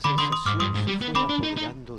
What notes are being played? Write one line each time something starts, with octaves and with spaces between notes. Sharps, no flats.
D3 B5 D6
D3 C6 D#6
C6 D#6
G#2 D6 F6
G2 C6 D#6
G#2
G3
B3
C4 B5 D6
D4
D#4
D#4